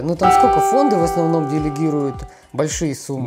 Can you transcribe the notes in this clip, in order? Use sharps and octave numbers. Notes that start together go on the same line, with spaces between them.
G4 F#5 E6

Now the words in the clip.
Ну там сколько фонды в основном делегируют большие суммы?